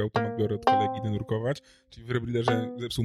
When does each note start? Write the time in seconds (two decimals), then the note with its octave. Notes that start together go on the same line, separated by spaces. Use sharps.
0.16 A#3
0.67 C4
2.48 B3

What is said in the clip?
automat, biorę od kolegi, idę nurkować? Czyli w rebreederze zepsuł